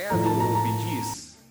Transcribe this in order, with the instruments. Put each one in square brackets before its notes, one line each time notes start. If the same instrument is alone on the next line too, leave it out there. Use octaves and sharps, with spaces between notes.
[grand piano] A2 F3 A3 [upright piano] A#5
[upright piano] A5
A#5
A#5